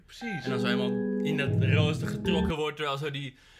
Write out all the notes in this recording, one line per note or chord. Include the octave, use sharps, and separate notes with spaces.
G5
G3 B3 G#4
G#2 B2 D#3 E3
G#3
D#2 F#3 A3 G4 A5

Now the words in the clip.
Precies. En dan zo helemaal in dat rooster getrokken wordt terwijl zo die